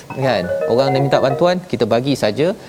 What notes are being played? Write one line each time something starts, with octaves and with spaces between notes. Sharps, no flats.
C#4 A#5
G#4 G#5
D#5
C5
C#5
A#4 D#5
C#5
F#5
F4 F5
F4 D#5
A#4 F5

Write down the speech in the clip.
kan? Orang yang minta bantuan kita bagi saja